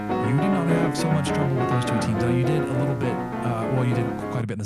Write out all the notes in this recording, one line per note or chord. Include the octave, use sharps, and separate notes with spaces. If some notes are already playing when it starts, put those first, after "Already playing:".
Already playing: G#2
F#3 B3 F#4
C#3
G#3 D4 F#4
C#3
F3 G#3 B3 D4
D3
F#3 B3 D4
F#2
D3 G#3
F3
G#3 C#4 F#4
B2
A3 D4
F2
F3 B3 F4
F3
B3 F4 G#4
C#3
F3 B3 D4
C#3
F#3 B3 F4
B2
A3 F4
F3
A3 D4 G#4
C#3
F3 B3 F4
G#2
G#3 C#4